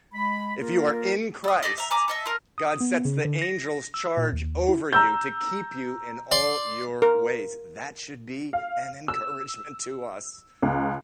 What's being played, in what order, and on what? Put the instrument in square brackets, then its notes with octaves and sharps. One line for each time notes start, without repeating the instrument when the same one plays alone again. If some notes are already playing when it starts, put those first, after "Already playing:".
[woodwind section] G#3 B5
A#3 F4 A#4
[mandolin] D#6 E6
G4 A4 D5 D#5
E5 A#5
G#5 A#5 B5 D6
A4 D#5 E5
F4 A#4
[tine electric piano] D#6
B3
C#3
D3
A#6
E6
A#2
D#2
E4
[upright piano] A#5 E6 G6
[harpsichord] D5 C6
[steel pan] A#4
[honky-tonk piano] F5
E6
C#2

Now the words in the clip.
If you are in Christ, God sets the angels charge over you to keep you in all your ways. That should be an encouragement to us.